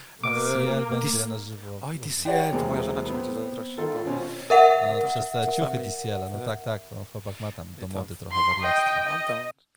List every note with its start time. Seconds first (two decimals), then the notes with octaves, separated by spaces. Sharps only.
0.24 A#3 D6
2.25 G4 C#5 D5 F#5 G5
2.52 E2 C3 F#3 G#3 A#3 C4
3.06 B3 C4
3.78 D#3 F4 A4
4.05 B2 C4 C#4 F4 F#4
4.50 A#4 E5 F#5
8.32 C6
8.61 D#5 G5
9.06 D#5